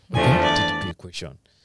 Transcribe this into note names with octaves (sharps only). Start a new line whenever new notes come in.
E2 D3 F3 A3 G#5
D5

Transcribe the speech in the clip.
Okay. of the GDP equation.